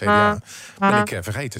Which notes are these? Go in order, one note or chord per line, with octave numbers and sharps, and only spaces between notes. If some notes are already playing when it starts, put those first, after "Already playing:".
G#3
G3
G#3